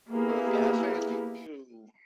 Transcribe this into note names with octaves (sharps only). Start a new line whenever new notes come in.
A#3 B3 E4 G4 G#4